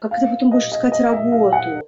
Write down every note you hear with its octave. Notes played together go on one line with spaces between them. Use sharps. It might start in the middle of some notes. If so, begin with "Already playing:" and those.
F5
D#5
D#5
D#5
E5
F5
F#5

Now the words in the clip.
Как ты потом будешь искать работу?